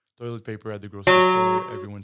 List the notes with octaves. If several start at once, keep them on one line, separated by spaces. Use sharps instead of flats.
F#3